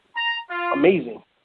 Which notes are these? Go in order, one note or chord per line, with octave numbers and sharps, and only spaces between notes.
A#5
F4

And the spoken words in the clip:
amazing.